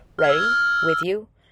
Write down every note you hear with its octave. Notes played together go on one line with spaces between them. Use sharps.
F6
G#6
E6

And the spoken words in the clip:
ready with you,